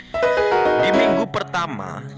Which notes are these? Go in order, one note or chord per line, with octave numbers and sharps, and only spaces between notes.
E5
B4 D#5
G#4 B4
F#4 A#4
D#4 F#4
D#4
C#4 E4